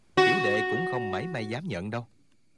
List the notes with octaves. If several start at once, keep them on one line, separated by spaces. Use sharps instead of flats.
F#4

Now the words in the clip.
tiểu đệ cũng không mảy may dám nhận đâu.